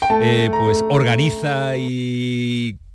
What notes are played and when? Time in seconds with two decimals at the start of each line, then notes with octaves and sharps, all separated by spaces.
0.02 G5
0.10 A3 A5
0.38 A3
0.53 A#5
0.67 A3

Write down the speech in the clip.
eh, pues organiza y